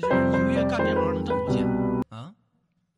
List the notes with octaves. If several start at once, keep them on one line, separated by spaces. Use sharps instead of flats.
B4
F2 C3 G3 C5
C5
D5
F2 D#3 G#3 C5
B4
B4
C2 B2 G3